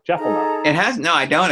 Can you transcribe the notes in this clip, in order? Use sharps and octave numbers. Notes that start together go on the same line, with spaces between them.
D#4 G#4 A4 A#5